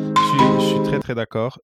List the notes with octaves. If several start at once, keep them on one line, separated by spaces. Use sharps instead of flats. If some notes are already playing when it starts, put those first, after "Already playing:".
Already playing: D#3 G#3 C4
C6
D#3 G#3 C4 G4 B5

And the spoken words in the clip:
Je suis, je suis très, très d'accord.